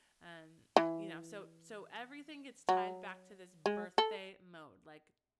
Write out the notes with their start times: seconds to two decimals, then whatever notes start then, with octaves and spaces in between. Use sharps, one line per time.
0.76 E3
2.69 F#3
3.66 G#3
3.98 A4